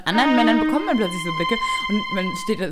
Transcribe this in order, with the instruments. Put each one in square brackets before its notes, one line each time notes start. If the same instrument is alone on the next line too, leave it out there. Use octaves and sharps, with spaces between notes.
[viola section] D#4
C6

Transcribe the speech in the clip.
anderen Männern bekommt man plötzlich so Blicke und man steht da